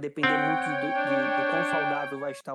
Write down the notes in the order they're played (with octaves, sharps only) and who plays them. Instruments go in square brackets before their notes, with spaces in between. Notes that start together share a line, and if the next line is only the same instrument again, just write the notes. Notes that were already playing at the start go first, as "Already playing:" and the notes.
[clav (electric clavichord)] C4 [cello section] C#5 [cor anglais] F#5 [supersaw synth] G5
[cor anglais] D4